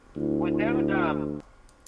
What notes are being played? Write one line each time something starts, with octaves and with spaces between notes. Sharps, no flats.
D2 E4